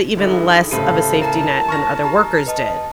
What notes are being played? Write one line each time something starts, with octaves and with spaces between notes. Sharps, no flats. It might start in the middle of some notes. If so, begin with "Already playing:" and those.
D3 E3 G3 D#4 G#4 A4
A2 C#3 G4 A4 C5 F5 D#7
E4 A#4 A5 A#5
C#6 F6 A#6
G4 A#5
B4 D#5 A5